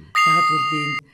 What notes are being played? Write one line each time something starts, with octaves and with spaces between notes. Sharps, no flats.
D#6 A#6 C7 F7